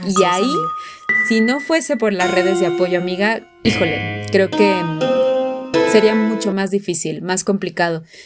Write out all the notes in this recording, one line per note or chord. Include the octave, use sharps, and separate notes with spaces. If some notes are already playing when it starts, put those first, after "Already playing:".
D#6
B6
F4 F#5
G#2
D#4
C4
E4 A4 B4 E5